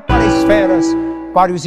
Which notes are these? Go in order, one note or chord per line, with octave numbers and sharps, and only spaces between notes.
A#1 C#4 E4 G4 B4